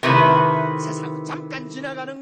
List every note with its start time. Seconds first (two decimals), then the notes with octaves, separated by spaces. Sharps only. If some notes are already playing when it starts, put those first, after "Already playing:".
0.03 C3 D#3 A3 E4 B4